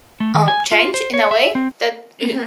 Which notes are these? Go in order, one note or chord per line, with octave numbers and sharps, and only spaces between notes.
A3
D#3
G#5
F4
C5
C#5
E5
C4